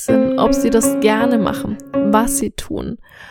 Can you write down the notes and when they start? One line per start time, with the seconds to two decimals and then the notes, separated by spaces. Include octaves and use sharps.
0.08 C4
0.46 C#4
0.83 C#4
1.20 C#4
1.94 C#4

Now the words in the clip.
sind, ob sie das gerne machen, was sie tun.